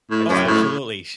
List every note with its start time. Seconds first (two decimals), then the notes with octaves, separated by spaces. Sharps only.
0.11 A2
0.29 F#2
0.48 A2